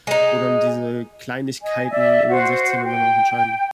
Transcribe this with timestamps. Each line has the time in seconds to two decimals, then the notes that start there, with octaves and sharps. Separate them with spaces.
0.07 G#3 D#4
1.62 D#5 G#5
1.90 D5 E5
2.29 F#4 C5
2.84 G5